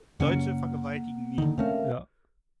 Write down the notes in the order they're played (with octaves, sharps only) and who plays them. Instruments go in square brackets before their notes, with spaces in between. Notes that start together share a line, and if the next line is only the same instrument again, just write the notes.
[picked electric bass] F#2 C#3 C#4 [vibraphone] A#3 F#5
[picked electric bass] D3 D#3
[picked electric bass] C3 A3 C#4 [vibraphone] A#4 E5 F5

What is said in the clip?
Deutsche vergewaltigen nie. ja.